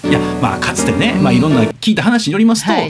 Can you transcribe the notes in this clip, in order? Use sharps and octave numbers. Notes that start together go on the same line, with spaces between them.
E2 B2 F#3 A3 D4
D#2 D3 G3 A#3 C#4
E3 A3 D4 F4 A#4